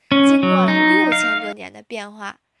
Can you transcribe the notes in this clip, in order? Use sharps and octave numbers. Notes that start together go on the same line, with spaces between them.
C#4
F#3
D#4
F5